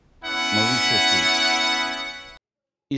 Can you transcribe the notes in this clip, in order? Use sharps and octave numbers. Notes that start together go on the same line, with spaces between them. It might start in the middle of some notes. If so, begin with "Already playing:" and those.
B3 C#4 E4 F#5